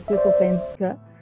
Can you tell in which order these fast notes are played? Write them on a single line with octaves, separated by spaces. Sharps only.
E5 D5 C5